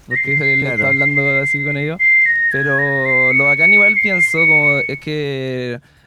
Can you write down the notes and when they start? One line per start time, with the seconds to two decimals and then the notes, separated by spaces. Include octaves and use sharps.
0.11 A#6
0.16 C7
0.42 C7
2.00 C7
2.26 A#6
2.52 G#6
2.79 A#6
3.05 C7
3.31 C#7
3.58 C#7
3.96 C7
4.37 C#7
4.62 C#7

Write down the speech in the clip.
¿Por qué él Claro. está hablando así con ellos? Pero lo bacán igual pienso como es que